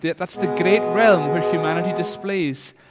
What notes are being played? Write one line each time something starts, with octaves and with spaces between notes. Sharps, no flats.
B2 G#3 B3 G#4